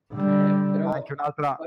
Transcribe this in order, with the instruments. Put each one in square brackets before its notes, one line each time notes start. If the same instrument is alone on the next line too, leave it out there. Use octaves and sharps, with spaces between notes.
[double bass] D3 G3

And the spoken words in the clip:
Eh, però... Anche un'altra...